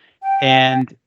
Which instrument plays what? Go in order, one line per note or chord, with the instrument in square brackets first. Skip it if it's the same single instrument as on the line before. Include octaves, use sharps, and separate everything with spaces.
[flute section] G5